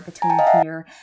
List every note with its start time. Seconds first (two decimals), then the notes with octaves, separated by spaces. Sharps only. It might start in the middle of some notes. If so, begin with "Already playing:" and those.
0.22 G#5 A#5
0.30 G5 A5
0.39 D#5 F5
0.47 E5 F#5